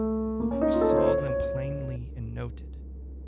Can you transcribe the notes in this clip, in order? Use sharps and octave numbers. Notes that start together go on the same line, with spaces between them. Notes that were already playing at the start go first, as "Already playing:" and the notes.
Already playing: A3
A#3
C#4
D#4
F4
A4
C#5
C5
C#5
C#5
C#5